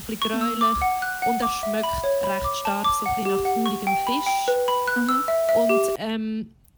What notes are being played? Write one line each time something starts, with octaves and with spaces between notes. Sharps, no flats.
C#6
E6
D6
F#5
F#6
F#5
D6
E5
B5
C#5
B5
D6
A5
D6
F#5
G4
F#5
C#6
G5
B5
G5
B4
B5
F#6
E6
E5
E5
G4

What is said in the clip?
ein bisschen gräulich mhm. und er schmeckt recht stark so ein bisschen nach fauligem Fisch. Mhm. Und ähm,